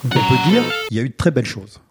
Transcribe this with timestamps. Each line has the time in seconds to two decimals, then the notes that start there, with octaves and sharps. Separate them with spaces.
0.12 F#2 F#5 A#5
0.49 B2 F3 D#4 A4
0.70 F5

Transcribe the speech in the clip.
On peut dire il y a eu de très belles choses.